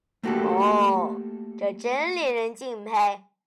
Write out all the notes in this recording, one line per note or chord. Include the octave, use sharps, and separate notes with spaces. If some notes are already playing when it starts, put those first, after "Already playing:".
A3 A#3 F#4 G4 A4